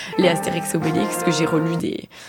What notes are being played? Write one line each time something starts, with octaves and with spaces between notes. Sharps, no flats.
A4
D#3 G3 C4 G4
F3 A#3 F4
F4
D#4
C5
A#4
F3 A#3 A#4